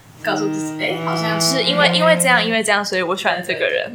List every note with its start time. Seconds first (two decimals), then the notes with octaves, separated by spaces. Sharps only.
0.22 D#3
0.92 E3
1.62 F3